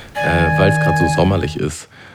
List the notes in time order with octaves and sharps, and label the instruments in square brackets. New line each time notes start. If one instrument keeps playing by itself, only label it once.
[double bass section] D#3 [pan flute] D5 [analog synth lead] G#5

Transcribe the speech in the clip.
äh, weil es gerade so sommerlich ist.